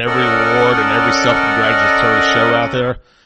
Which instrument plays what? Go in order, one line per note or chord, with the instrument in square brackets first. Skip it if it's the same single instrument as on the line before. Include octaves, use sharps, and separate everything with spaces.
[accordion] C#4 A4 A#4 D5 D#5 F#5